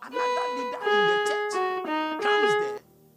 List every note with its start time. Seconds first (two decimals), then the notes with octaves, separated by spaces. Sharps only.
0.14 B4
0.83 G#4
1.53 F#4
1.87 D#4
2.22 G#4